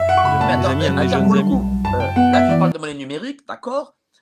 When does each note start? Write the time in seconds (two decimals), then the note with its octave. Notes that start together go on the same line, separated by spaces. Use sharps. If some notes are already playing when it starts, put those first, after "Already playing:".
Already playing: F#2 E5
0.09 F#5
0.17 C#6
0.24 C#3 B5
0.41 A5
0.56 F#2
0.88 F#3
1.20 G3
1.52 B1
1.84 F#2 A5
2.00 G5
2.16 B3 F#5
2.33 E5
2.48 E3 D5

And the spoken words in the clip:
Et mes amis, un de mes jeunes amis. Euh, là, tu parles de monnaie numérique, d'accord